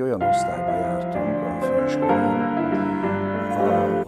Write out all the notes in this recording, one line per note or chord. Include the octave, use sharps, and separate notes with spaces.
C2 F4 F5
F3
E4 E5
F3
D2 D4 D5
D2
C4 C5
D3
A4
G2 A#3 A#4
D3
E4
G2
G2 D4
A3
F4
G4
F3 A3 F4